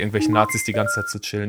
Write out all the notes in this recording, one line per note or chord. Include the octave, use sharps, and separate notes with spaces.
D#4
C6
C7
D5
F6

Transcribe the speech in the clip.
irgendwelchen Nazis die ganze Zeit zu chillen.